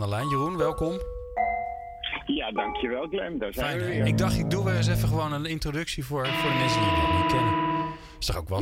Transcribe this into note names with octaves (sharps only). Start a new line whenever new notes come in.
C#6
B4
F5 F#5
G#4 G#5
A1
D#3 E4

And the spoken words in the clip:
de lijn. Jeroen, welkom. Ja, dankjewel Glenn. Daar zijn Fijn, we weer. Ik dacht, ik doe weer eens even gewoon een introductie voor, voor de mensen die je nog niet kennen. Is toch ook wel